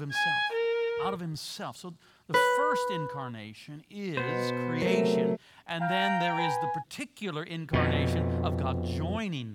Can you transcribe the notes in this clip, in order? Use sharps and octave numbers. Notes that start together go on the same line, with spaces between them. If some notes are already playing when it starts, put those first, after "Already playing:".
G#5
A#4
B4
B2 B3 C5
C3 F#3 A3 B3 A#4
F5 G5 A#5
B4 G#5
F2 B2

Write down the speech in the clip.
himself. Out of himself. So the first incarnation is creation, and then there is the particular incarnation of God joining